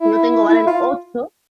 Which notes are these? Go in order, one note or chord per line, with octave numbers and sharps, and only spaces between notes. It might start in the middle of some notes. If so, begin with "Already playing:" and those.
Already playing: E4
E4
F4